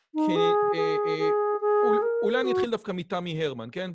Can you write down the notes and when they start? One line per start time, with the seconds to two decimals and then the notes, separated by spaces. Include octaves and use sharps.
0.14 D#4
0.35 G#4
0.76 G#4
1.18 G#4
1.60 G#4
2.02 A#4
2.43 F#4